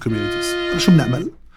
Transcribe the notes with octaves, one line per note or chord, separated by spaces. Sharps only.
F4 D#5